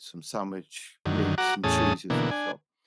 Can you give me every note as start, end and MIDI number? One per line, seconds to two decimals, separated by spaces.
1.06 1.35 42
1.06 1.35 50
1.06 1.35 51
1.38 1.55 66
1.38 1.55 78
1.38 1.55 82
1.38 1.55 86
1.64 1.93 40
1.64 1.93 45
1.64 1.93 61
1.64 1.93 68
1.64 1.93 81
1.64 1.93 87
2.10 2.30 47
2.10 2.30 50
2.10 2.30 52
2.10 2.30 58
2.31 2.52 62
2.31 2.52 80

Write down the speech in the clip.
some sandwich meats and cheeses and stuff.